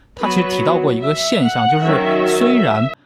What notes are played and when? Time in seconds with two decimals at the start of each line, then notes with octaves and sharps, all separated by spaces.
0.19 F#3 B3 B4
1.01 E5
1.42 F#5
1.83 D#3 F#3 C#4 E5